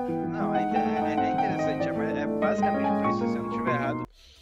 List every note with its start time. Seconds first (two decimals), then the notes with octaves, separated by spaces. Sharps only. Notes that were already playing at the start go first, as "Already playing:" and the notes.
Already playing: B3 G5
0.08 E3
0.24 E3
0.40 G#3
0.55 D#4 F#5
0.71 A3 G5
0.86 A3
0.97 D#4 F#5
1.17 C4 F#5
1.34 D#3 G5
1.49 D#3
1.59 D#5
1.64 C4
1.80 E3 D5
1.96 A3
2.11 D4
2.26 A3
2.42 G#3 D#5
2.58 G#3 G5
2.74 C#4
2.84 G#5
2.90 G#3
3.04 A#2 C#6
3.21 A#3
3.36 A#2
3.52 A#3
3.67 B2 C6
3.83 D#4